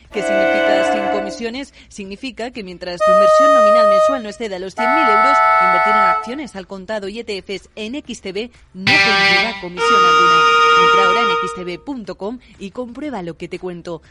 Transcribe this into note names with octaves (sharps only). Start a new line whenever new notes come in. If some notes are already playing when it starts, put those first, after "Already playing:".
D4 E4 C5 E5 F#5
D#5
A4 E5 F#5
G3
A#4 D#6